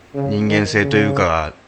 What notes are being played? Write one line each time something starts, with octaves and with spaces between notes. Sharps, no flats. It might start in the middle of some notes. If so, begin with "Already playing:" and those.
C#3
D#3
C#3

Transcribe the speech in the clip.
人間性というかが